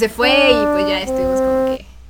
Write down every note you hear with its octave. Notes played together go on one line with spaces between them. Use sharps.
D4
C4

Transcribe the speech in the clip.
se fue y pues ya estuvimos como que,